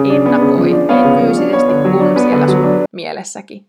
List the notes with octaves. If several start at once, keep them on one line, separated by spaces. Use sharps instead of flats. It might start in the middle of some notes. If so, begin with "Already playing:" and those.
Already playing: C#3
D4
B3
C#3
F3
D4
B3 C#5 F5
C#3
F3
D4
B3 C#5
D3
F#3
D4
B3 B4
D3
F#3
D4